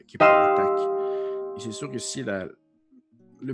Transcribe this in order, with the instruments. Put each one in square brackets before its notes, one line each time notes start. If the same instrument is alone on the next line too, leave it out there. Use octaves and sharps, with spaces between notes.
[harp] G4 D#5 F5 C6 E6